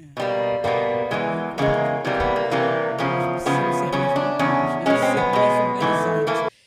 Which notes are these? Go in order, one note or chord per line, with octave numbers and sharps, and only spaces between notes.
B2 G3 A#3
B2 G3 A#3 B3
E2 C#3 E3 G#3
E2 C#3 E3 G#3 A#3
C3 E3 G3 A#3
B3
A#3
C3 E3 G3 A#3
E2 C#3 F3
E2 C#3 F3 B3
E2 C#3 C#4
D4
E2 C#3 C#4
B2 G#3 C#4
C4
B3
B2 G#3
G#2 E3 A3
E3 A3 A#3